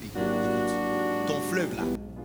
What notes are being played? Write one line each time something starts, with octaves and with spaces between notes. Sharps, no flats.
F#3 A#3 D4 E4 F#4 G4
E3 G3 B3